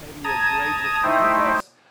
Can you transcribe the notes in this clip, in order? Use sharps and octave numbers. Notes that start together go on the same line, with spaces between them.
A5 A#5 D#6 G#6
A3 D#4 E4 C5 E5 G5